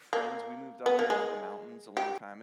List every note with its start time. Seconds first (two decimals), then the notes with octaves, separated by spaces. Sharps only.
0.13 A#3
0.86 B3
0.99 A#3
1.10 G#3
1.97 G4